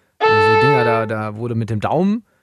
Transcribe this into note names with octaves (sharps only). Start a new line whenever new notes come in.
A4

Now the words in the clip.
Äh, so Dinger da, da, du mit dem Daumen